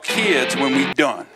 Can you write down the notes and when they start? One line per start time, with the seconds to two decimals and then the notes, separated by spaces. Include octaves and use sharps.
0.10 A2 F#3 B4
0.25 A4
0.41 C5
0.56 A4
0.73 D3 F#3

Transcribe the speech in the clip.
kids when we done.